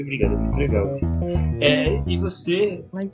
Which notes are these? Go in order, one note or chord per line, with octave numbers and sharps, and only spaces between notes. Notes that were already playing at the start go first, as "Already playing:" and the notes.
A1
A#1
E2
C#3
E2
F3
D#2
A#2
C4
C#2
F2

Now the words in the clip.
obrigado, muito legal isso. É, e você,